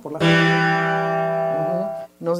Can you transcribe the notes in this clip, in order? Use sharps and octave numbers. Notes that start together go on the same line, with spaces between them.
E3 G3